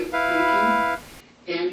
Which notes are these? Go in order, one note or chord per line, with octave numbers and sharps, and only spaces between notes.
E4 B4 F5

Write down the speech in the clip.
of thinking, and